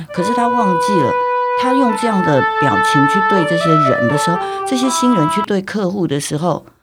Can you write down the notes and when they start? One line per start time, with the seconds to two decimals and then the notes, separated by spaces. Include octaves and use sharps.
0.09 D5
0.16 B4
1.89 A4
3.36 D5
3.61 E5
3.86 D5
4.10 A4
4.35 G4
4.58 G4
4.83 E4